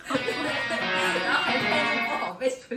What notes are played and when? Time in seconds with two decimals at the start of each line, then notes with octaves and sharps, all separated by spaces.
0.15 B3
0.48 A#3
0.82 F#3 D#4
0.99 F4
1.16 F#4
1.32 F4
1.49 A#3 F#4
1.62 G#3
1.73 A#3